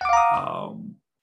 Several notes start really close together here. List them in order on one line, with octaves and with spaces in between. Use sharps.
F#5 D6 F5 A#5 D#6